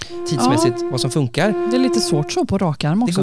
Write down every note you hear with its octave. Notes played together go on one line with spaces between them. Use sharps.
F4
F4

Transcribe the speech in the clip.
tidsmässigt vad som funkar. Det är lite svårt så på rak arm Det också.